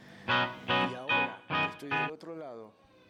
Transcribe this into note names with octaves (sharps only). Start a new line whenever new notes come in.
B2 F#3 C#4 B4 D#5
B2 F#3 C#4 B4 D#5
B2 F#3 C#4 B4 D#5
F#2 D#3 B3 G#4 D#5
D#3 B3 G#4 D#5